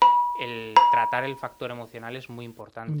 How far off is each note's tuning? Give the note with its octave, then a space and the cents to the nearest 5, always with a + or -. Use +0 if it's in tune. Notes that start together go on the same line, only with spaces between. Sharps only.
B5 -30
B5 -45